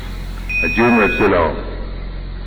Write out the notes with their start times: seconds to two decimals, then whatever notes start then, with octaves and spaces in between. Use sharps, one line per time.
0.49 D#7
0.78 G#6
1.03 F#6